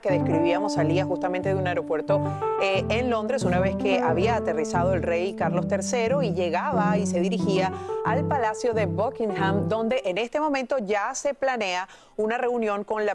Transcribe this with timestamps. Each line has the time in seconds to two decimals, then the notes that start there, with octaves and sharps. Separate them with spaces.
0.10 G2 D3 D4
0.21 C4
0.32 D4
0.76 G2 D3
1.43 G2 D3
2.09 G2 D3 D4
2.25 G4
2.42 A4
2.58 G4
2.75 E2 B2 A3
3.41 E2 B2 F#3
3.58 G3
3.80 C4
3.92 B3
4.08 B2 A3
4.12 E2 G3
4.22 A3
4.74 E2 B2
5.40 F#2 E3 G3
6.07 F#2 E3
6.73 F#2 E3 F#3
7.39 F#2 E3 E4
7.56 F#4
7.72 G4
7.89 A4
8.06 G2 E3
8.72 G2 E3
9.29 F#4
9.38 G2 E3 G4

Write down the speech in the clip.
que describíamos salía justamente de un aeropuerto eh, en Londres una vez que había aterrizado el rey Carlos III y llegaba y se dirigía al Palacio de Buckingham, donde en este momento ya se planea una reunión con la